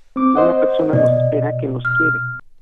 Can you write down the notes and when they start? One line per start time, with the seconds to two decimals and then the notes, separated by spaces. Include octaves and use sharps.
0.16 C4 D6
0.35 C5 D#5 F#5
0.93 B2 D5 D#5
1.85 F6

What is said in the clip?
que una persona nos espera, que nos quiere.